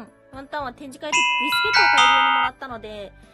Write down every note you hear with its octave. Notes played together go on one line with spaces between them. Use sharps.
B5 C7 D#7 E7 F#7
F6
G#5 A#5 F#6 G6 B6 C#7
A#5 D#6 E6 C7 F7 G7